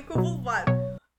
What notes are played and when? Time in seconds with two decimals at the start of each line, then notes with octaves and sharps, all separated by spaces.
0.15 B2 F#3
0.67 B2 F#3 C#5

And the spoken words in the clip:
o que eu vou levar?